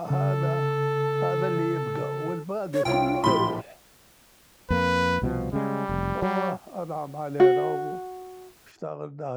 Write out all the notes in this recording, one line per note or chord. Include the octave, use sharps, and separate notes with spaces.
C#3 A4
C#5
C2 F4 C#5 G5
A#1 A2 G4 B5 C6
F2 A#3 B4
C2 B2 F3
C#3 G3 G#3
F1
F#3 G3
F#4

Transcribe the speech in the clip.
هذا هذا اللي يبقى والباقي كله يروح. والله أنعم علينا واشتغلنا